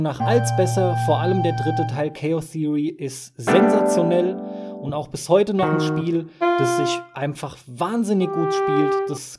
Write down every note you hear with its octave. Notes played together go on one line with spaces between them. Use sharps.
A#2 G5
G3 A3 B3 D4 G4 A4
D#3 F#4
F4
G4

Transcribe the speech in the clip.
nach als besser. Vor allem der dritte Teil Chaos Theory ist sensationell und auch bis heute noch ein Spiel, das sich einfach wahnsinnig gut spielt. Das